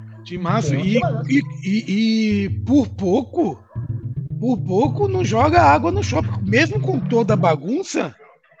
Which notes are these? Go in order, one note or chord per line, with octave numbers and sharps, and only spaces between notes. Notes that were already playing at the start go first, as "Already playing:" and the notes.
Already playing: A2
F#3
C3 D#3
C3 D#3
D3 F#3
C3 D#3
G2
F#2 A2
G2 A#2
D3
A2 C3
A2 C3
C3 D#3
D3
C3 D#3
A#2 D3
A#2 D3
G2 A#2
D3
A2 C3
F#2 A2
F#2 A2
G2
F#2 A2
C3
G2 A#2
A2 C3
C3 D#3
D3 F#3
C3 D#3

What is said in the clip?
Time massa. E, e, e, e, por pouco, por pouco não joga água no shopping. Mesmo com toda a bagunça,